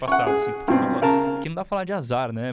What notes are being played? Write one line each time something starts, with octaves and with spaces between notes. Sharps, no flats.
F#5 C#6
G#4
G2 B2 C4
C#3 A#4 A5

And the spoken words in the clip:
passado, assim. Porque foi. uma- É que não dá pra falar de azar, né?